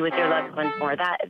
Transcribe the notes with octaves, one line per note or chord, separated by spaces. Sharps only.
A2 C3 F#3 C4
A4